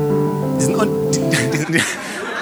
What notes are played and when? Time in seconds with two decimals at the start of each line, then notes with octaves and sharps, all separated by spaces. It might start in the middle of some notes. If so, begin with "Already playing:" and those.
Already playing: D3
0.10 G3
0.27 D3
0.42 C4
0.58 D3
0.74 G3
0.90 D3
1.05 C4
1.21 E4
1.38 A3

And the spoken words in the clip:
diesen, diesen,